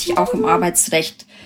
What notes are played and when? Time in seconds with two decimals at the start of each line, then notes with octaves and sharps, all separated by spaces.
0.07 F4
0.17 D#5
0.27 B4
0.37 A4